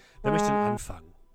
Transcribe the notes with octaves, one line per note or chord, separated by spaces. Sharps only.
G#3